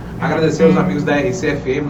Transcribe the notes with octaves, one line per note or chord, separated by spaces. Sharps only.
E3
F#3